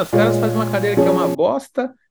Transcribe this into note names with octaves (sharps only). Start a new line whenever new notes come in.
A#2 G#3 F4 C#5
F3 C#4 G#4 C#5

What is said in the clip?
Os caras fazem uma cadeira que é uma bosta